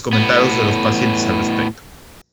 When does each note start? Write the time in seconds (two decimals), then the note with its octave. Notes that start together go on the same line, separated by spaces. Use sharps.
0.13 A2 B3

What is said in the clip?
comentarios de los pacientes al respecto.